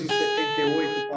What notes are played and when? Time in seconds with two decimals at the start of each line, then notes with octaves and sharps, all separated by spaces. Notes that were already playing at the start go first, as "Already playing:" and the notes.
0.09 G#4
0.37 A4
0.67 G#4